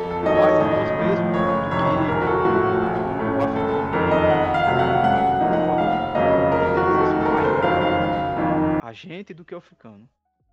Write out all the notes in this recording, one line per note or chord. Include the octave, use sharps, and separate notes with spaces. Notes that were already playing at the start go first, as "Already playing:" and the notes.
Already playing: F2 A4
A4
D#3 F#3 D#5
C#5
A1 D#5
A2 F3 A3
F#1 C#5
F2 C3 D#3 C#5
A#1 A#4
F#4
A4
A2 F3 F#4
A#1
A2 A3 C#4
F#1 A4
A4
F2 D#3 A#4
D#5
F2 F#5
F5
C3 F#3 A3
F#5
F#2 F#5
F3 A#3 D#4
F#5
F1 F5
F2 C#3 F#3 A#3 D#5
F2 A#4
F#4
D#3 A3
A4
A4
F#1 A#4
C5
F2 D#3 F#3 F5
F5
F#1
F2 D#3 A#3 D#4